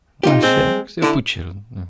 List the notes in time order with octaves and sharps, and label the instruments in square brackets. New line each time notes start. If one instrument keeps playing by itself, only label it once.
[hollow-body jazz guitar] D#4 F4 G4
[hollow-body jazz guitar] G#3 [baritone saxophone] C4
[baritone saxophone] D3 [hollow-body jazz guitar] E4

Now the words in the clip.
naše. No, tak si ho půjčil.